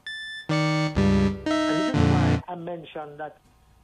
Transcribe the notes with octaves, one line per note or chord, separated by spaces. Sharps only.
A6
D#3 D5 C#7
C#2 G2 G3
D#4 E5
F2 A#2 D3